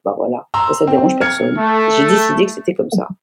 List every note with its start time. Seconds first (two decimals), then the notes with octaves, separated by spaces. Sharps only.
0.54 A#5 C6 E6
0.87 C4
1.21 F6 G#6 C#7
1.57 A3